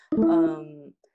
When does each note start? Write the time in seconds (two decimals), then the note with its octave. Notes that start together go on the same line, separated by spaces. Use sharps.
0.12 D#4
0.17 A3
0.22 E4